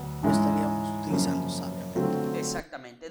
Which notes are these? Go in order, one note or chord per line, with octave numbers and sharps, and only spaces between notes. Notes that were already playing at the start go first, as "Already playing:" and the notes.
Already playing: D2 F#3 B3
G#2 E3 G#3 C#4 E4
F#2 C#3 F3 A#3 C#4
D3 F#3 A3 C4 F4